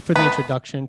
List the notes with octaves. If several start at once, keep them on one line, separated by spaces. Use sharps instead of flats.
B3 B4